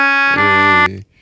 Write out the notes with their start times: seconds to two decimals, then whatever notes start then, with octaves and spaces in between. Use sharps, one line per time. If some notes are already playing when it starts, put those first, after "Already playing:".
Already playing: C#4
0.36 D4